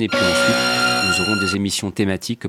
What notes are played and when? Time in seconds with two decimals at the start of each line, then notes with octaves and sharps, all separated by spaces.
0.13 B3 C#5 F6